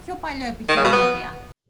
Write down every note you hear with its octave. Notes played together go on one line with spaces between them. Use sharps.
D#3
C#3
B2
B3